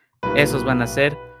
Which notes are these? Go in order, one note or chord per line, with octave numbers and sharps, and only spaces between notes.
B1 A#2 G3 A#3 B4